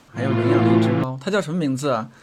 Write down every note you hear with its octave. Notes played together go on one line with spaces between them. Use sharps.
A2 E3 F4